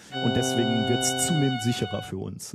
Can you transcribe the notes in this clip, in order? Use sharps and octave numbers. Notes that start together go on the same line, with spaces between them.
C3 F#5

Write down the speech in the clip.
und deswegen wird es zunehmend sicherer für uns.